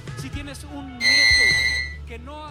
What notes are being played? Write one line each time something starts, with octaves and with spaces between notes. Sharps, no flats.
B6 C7